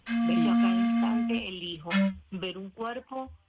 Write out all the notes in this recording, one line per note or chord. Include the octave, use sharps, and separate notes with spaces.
A#3
G3